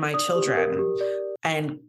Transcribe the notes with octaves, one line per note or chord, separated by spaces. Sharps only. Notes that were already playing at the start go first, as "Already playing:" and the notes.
D5 D#6
G4
A#4
G4
D5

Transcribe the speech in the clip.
my children and